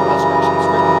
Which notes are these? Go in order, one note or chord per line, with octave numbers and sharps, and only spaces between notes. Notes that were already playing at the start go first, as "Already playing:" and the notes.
Already playing: F#2 C#3 E3 G3 A#5
A#5